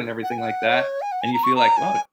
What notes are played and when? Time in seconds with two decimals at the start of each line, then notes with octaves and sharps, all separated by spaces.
0.23 F#5
0.31 G#5
0.38 F#5
0.67 C#5
1.01 G#5
1.12 F#5
1.22 G#5
1.33 A#5
1.44 C#6
1.56 A#5
1.77 G#5